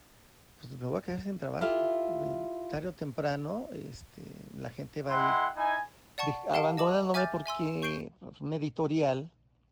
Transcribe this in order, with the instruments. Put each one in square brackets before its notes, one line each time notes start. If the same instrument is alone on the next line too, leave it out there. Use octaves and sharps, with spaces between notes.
[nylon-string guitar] E4 F4 G4 A4 E5 F5
[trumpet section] G#3 E4 F#5 G5 C6
D#4 E4 G#5
[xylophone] D5 F#5 A5 C#6
G4 A#4 F5 F#5 A5 D7
D#5 A5 D6 F#7
E5 G#5 D6 F6 G6 A6
E5 G#5 C6 E6
C#6 G6 C7 D7 G7